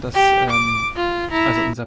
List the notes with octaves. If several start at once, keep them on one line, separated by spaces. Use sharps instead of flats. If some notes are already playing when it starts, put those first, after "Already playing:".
G4
D6
F4
E4 A#5